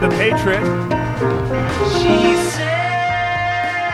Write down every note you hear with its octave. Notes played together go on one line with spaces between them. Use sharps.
F3 G#4
D#4
F3
D#4
C3 A#4
C4
C3 G#4
F4
F4
G#3 D#4
F4